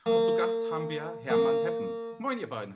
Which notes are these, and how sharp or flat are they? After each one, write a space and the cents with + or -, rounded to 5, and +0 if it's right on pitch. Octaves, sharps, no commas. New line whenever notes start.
A#3 -35
A#3 -25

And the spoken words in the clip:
Und zu Gast haben wir Hermann Heppen. Moin, ihr beiden.